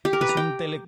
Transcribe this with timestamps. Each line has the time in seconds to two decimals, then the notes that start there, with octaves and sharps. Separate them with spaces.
0.05 G4
0.13 A#4
0.21 B4
0.29 A#5
0.37 G5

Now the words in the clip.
es un